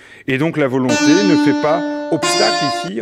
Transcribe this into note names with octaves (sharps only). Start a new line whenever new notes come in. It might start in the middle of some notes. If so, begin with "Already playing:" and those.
D4
F4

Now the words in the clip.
Et donc la volonté ne fait pas obstacle ici,